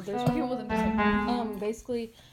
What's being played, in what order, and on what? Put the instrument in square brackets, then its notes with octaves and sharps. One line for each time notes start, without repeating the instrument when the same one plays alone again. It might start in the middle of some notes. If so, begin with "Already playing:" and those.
Already playing: [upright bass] D3
[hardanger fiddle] B3
[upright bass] F#3 [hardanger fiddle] A3
[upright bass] G#3
[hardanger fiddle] G#3 [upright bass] A3
[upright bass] B3